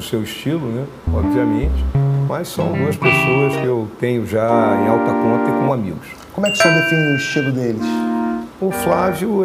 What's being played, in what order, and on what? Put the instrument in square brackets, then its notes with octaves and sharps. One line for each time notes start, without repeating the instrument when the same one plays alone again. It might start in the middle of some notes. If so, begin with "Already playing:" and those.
[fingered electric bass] E2
D4
C2
C#3
[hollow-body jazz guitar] G2 E3 E5
[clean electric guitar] G3
[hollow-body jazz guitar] D2 E3 [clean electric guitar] C#3 E4 G4
[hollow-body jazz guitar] A#4 D#5
[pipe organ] A#3 D4 F4 G4 A#4
[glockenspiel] F7
[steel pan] E4 E5 [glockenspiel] G6 D7
[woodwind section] A#3 D#4 F4
C2 F#2 B3 A#4 D5 G5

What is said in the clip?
seu estilo, né? Obviamente. Mas são duas pessoas que eu tenho já em alta conta e como amigos. Como é que o senhor define o estilo deles? O Flávio